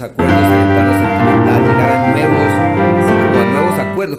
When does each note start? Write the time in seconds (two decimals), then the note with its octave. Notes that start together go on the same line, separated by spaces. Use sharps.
0.19 F2
0.29 G2 F5
0.47 G4
0.66 G4
0.79 G2
0.86 A#4
1.04 G2 F5
1.19 A#2 G4
1.30 A2
1.43 G4
1.56 C3
1.62 A#4
1.80 C3 F5
2.00 G4
2.06 A2
2.19 G4
2.31 G2
2.38 A#4
2.57 E3 F5
2.76 G3 G4
2.83 F3
2.95 G4
3.08 A3
3.14 A#4
3.33 G3 A#4
3.53 D4
3.72 E5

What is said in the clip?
acuerdos en el plano sentimental, llegar a nuevos, sí, como a nuevos acuerdos,